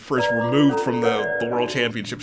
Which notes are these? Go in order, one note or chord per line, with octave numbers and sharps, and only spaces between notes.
A#4 B4 D5 A#5
F4 D6
C#4 A4 A#5
A#4 B4 C#5 E5 F#5
D5
D#4 F#4 G#5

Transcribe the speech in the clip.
first removed from the, the World Championship